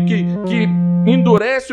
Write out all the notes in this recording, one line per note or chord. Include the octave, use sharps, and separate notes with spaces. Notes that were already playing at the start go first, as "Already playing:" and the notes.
Already playing: F3
G#3
F#3
F3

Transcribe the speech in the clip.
que, que endurece